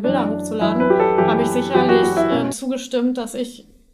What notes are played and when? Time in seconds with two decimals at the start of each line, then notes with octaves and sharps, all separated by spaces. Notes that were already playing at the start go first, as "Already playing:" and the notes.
0.04 F#2 E3 D4
0.61 F#2 E3 E4
0.80 B4
0.90 G4
1.00 A4
1.18 F#2 E3 G4
1.75 F#2 E3 G4
1.89 F#4
2.03 F#4
2.17 E4
2.31 B2 C#4